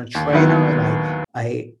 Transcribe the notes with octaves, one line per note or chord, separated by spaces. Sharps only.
D#2
D#3 F#3 B3 E4
D#2